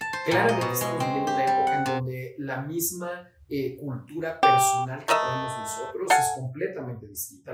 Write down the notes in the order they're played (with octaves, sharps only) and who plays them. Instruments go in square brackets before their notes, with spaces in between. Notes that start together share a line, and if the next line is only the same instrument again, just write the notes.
[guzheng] A5
C5
A#2
D#5
B2
G#3
C4
G4
G3
F#5
C3
[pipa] G4
A3 A#4 D#5 E5
A4 F5 F#5 G#5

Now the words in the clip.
Claramente estamos viviendo una época en donde la misma eh, cultura personal que traemos nosotros es completamente distinta.